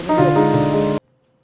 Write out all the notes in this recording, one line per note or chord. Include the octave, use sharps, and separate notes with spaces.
D#4
D3 F4
G#3 D#4
D3
G#3